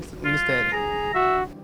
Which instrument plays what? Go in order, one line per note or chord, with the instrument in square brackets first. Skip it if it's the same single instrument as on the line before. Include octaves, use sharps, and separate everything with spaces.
[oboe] F4
[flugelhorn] G#4 [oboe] A#5
[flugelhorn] F#4 [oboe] E5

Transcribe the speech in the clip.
ministério.